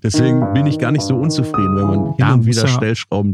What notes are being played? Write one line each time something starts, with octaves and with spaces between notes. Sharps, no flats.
D#3
G2
D#3
G2
D#3
C#2 D#6
C#3 E3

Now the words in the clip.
Deswegen bin ich gar nicht so unzufrieden, wenn man ja, hin und wieder ja, Stellschrauben